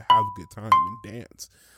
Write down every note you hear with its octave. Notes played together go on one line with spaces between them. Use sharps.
B5
C6